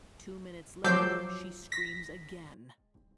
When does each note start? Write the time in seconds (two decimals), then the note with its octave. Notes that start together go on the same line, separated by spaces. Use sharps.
0.84 F3 F#3 D6 E6 G6 C7
1.72 A#6 B6